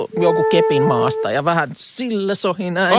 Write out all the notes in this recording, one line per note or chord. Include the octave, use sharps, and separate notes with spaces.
A4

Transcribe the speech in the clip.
jonkun kepin maasta ja vähän sillä sohi näin.